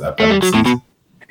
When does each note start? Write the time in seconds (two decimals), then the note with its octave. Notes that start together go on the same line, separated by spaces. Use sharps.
0.20 A3
0.31 G3
0.42 F#3
0.54 A2
0.66 B2